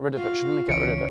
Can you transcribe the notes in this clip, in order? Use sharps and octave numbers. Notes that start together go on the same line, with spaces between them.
F4 F#4 F5
C#2 E3 C#4 C#7 D7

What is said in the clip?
rid of it? Shouldn't we get rid of it?